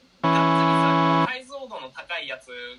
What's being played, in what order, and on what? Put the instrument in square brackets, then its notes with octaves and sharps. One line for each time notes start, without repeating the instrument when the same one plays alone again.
[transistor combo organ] E3 C#4